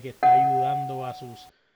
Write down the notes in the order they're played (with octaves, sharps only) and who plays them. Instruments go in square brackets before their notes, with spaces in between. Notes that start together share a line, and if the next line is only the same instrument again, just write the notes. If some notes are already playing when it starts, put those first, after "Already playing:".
[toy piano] F#5